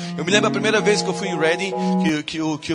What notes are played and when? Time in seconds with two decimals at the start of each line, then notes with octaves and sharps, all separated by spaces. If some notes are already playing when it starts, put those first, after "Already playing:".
Already playing: F3
0.29 C#3 A#3 D#4 G#4
0.76 F3 F4 A#4 D#5 G#5
1.24 F#4 B4 F5 G#5
1.71 F#3 F#4 B4 D#5 G#5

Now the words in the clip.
Eu me lembro a primeira vez que eu fui em Reading, que, que, o, que,